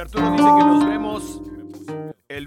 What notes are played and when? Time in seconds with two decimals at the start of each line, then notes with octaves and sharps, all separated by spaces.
0.16 G2 F3 F4
0.38 D4
0.60 D#4
0.81 F4
1.88 D#3